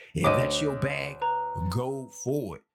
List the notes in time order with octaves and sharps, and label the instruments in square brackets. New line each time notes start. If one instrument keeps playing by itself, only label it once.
[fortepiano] D2 D#5 D6 [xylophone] C#5 D#7
[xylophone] B4 A#5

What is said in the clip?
If that's your bag, go for it.